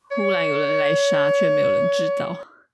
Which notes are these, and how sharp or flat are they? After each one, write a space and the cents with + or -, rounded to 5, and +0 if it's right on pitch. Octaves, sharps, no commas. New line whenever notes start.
C#5 +25